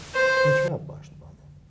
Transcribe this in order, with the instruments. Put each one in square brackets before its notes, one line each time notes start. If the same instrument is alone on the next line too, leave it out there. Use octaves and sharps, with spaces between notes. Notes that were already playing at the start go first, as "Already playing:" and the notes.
[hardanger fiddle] C5